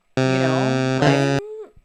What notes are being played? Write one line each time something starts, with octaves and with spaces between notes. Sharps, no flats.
C3
D3
C#3